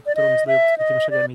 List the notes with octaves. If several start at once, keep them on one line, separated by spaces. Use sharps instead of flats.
D5
D#5
E5
D#5
D5